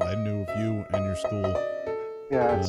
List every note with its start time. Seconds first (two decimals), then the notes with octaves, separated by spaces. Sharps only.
0.01 D#5
0.48 E5
0.94 D#5
1.24 D#5
1.44 D#5
1.55 D5
1.87 A4
2.33 A4
2.41 G#4
2.49 G4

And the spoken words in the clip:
I knew of you and your school Yeah, uh, it's